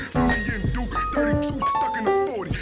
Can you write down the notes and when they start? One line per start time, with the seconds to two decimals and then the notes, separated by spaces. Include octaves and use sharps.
0.15 E2
0.29 A#6
0.95 D#6
1.17 D4
1.62 C#6
1.75 A5
2.07 G4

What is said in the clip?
Feel me in Duke, 32 stuck in a 40.